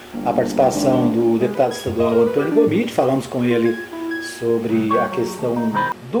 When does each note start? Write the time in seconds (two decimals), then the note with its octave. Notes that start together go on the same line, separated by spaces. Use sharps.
0.14 G1 A#3
0.72 G#1 D4
1.41 G#3
1.55 B4
1.71 G#6
1.87 F#2
2.00 D#5
2.12 A#4
2.27 B4
2.39 G4
2.52 D4
2.67 A2
3.51 F4
3.65 G#6
3.93 E4
4.11 G#6
4.68 C2
4.91 G3 F#4 G4 C#5
5.12 F#3
5.38 D#2 A3
5.56 D#4
5.73 B2 D#3 A#4 C5 B5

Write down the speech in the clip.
a participação do deputado estadual Antônio Gomide, falamos com ele sobre a questão do